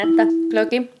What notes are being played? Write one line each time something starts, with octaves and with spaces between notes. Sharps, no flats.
E4